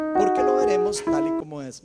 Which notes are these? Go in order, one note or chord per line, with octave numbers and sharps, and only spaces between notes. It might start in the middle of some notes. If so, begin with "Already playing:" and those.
Already playing: D#4
F#4
G#4
G#4
E4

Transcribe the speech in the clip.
porque lo veremos tal y como es.